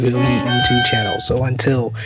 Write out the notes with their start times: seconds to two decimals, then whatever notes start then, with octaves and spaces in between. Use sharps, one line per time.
0.14 C#4 D4
0.48 F#5 G6